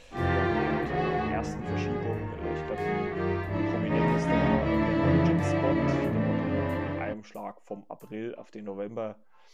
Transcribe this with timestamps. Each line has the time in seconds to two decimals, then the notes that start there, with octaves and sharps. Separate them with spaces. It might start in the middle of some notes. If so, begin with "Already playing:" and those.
0.13 F2 C3 E3 F4 G4
0.50 D2 C3 D#3
0.88 D2 C#3 E3 F#4 G#4
1.25 G#2 D#3
1.63 G2 D3 F3 F#4 G#4
2.00 G#2 D#3
2.37 D#2 D#3 F4 G4
2.75 F#2 D#3 F#4 G#4
3.12 F#2 D#3 F4 G4
3.50 G#2 F3 D4 E4
3.87 D2 C#3 E3 C#4 D#4
4.25 D2 C#3 F3 C#4 D#4
4.62 A2 E3 D4 E4
5.00 F2 C#3 E3
5.37 G2 D3 F3 D4 E4
5.75 D#2 C#3 F3
6.12 A2 E3 C4 D4
6.49 F#2 C#3 E3